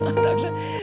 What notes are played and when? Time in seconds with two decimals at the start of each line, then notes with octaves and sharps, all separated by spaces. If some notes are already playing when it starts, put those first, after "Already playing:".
Already playing: G#2 D#3 A#4
0.17 A#4